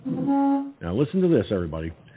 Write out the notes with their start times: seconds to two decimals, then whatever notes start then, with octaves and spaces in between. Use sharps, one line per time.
0.05 C4
0.10 E3
0.15 C4
0.20 E3
0.26 C#4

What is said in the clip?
Now listen to this, everybody.